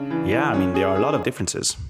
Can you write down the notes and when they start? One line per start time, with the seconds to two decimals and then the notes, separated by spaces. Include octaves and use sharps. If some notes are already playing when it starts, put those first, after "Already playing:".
Already playing: C#3 D4
0.10 E3
0.31 E3
0.54 C#4
0.74 G#4
0.95 G#4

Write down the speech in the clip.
Yeah, I mean there are a lot of differences.